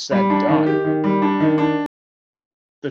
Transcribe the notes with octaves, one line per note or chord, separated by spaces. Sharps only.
G3
D4
D#3
G4
D#3
G3
D4
D#3
D4